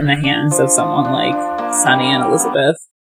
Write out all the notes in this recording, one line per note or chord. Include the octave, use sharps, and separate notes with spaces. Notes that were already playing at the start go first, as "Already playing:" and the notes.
D4
F3
F3
D4
D4
A#3
G3
G3
B3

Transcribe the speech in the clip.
in the mm-hmm. hands of someone like Sunny and Elizabeth.